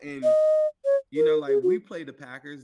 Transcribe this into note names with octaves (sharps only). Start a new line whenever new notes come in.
D#5
C#5
A#4
G#4
F#4